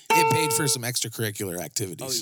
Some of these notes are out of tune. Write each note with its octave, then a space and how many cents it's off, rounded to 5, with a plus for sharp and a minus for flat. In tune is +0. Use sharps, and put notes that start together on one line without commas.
A4 +40